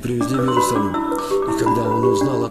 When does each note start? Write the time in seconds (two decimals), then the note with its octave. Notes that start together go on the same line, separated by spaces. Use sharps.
0.21 D4 D6
0.34 E6
0.39 B4 D6
0.48 C6
0.57 F#4 B5
0.75 D4 D6
0.94 E4 E6
1.11 B4
1.18 D6
1.31 G4
1.42 D6
1.48 E4
1.66 D4 B5
1.85 B4
1.91 B5
2.03 G4
2.21 D4